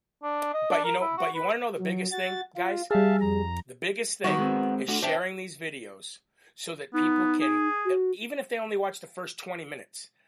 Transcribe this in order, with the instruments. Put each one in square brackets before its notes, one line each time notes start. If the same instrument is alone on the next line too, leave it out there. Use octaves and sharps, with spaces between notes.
[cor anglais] D4
D#5
D4
A#4
E4
F#4
B4
[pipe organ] F#3
F#4 A6
F4
[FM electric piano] G3 G#4 [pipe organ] E5 F5 A5
[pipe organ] F2 A#5
[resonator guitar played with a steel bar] D#3 B3 F#4 [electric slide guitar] G3
[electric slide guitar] G#3 C4
A3 D4 F#4
[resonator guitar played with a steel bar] D4 [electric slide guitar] C5 E5 G5
[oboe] B3 [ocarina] D#4
[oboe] G#4
[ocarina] F#4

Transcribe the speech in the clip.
but you know, but you want to know the biggest thing, guys? The biggest thing is sharing these videos so that people can, even if they only watch the first twenty minutes,